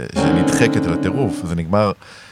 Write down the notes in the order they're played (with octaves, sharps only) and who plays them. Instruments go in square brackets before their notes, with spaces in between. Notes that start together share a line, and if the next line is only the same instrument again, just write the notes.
[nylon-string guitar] D3 D#3 F#3 A3 C4 C#4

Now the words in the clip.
שנדחקת על הטירוף, זה נגמר